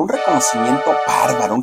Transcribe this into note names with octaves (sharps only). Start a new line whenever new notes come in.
A4 D5 D#5 F#5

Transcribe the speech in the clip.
un reconocimiento bárbaro, un